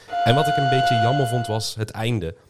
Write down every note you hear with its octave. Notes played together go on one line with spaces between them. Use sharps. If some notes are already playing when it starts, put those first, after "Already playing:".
F5 F#6